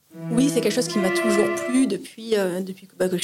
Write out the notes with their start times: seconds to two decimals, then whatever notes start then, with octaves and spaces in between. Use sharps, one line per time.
0.14 E3
0.88 F4 D5 E5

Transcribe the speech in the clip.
Oui, c'est quelque chose qui m'a toujours plu depuis, euh, depuis que, bah, que je